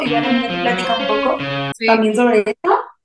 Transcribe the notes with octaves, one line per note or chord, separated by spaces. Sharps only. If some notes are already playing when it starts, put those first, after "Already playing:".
D3
C4
F3
F#3
C5
C#4
C#3